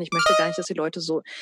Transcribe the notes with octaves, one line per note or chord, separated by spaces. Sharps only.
D6
F6
D#5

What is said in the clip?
Ich möchte gar nicht, dass die Leute so